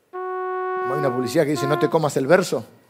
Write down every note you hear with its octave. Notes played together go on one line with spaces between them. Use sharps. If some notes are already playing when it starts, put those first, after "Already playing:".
F#4
F4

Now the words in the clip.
como hay una publicidad que dice no te comas el verso,